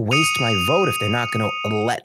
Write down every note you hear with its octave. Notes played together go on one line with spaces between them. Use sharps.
D#6 C#7 D#7 F7